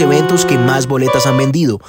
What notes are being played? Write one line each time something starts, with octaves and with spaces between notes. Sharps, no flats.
F3 F#4
B4 C#5 D5